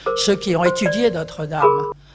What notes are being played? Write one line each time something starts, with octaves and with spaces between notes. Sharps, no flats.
A#4 C5 D6
C5 C6
D5
G#4 A#4 B5 C6 D6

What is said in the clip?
ceux qui ont étudié Notre-Dame,